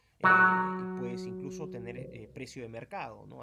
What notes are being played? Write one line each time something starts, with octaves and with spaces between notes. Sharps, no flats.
F#3 F#4